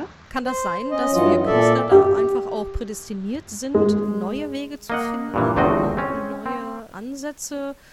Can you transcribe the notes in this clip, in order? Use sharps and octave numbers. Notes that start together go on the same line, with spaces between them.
C5
C#4 D#5
G2 E3 F#3 F4 D#5
A#2 A4 D5 E5
G4
G#3
A#3 D#5 F#5
G2 A#2 E3
G1 E2 A3 C4 F#4 D#5
C4 C#4
C4